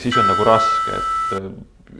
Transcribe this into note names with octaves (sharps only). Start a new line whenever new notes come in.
E6 G6 B6 F#7